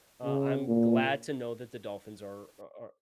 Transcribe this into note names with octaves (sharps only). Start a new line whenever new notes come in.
C#3
A#2